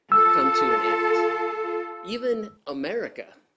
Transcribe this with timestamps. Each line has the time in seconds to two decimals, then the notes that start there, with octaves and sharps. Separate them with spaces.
0.12 F4 A4 E6